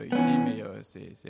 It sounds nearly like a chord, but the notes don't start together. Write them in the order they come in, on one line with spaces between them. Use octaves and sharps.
B3 C#4 E3